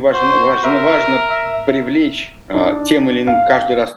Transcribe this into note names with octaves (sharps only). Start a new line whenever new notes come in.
F#4 C5
A#4 E5
E5
D4
F5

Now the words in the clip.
важно, важно, важно привлечь тем или иным, каждый раз